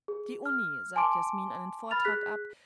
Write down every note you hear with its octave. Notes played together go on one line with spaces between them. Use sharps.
G#4
F6
G#5 A5 C6 D6 D7
B5 F6 A6 F7
G#4 F#6 B6